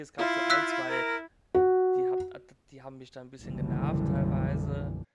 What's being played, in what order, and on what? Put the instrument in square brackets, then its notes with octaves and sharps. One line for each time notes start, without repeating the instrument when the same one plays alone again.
[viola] E4 [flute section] F4
[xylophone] E6 F#6 B6
[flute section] A#4
[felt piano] F#4
[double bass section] F#1 B1 D3 E3 F3 G3